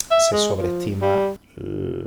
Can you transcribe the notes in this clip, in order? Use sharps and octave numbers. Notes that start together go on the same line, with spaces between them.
E5
G#3
F3
G3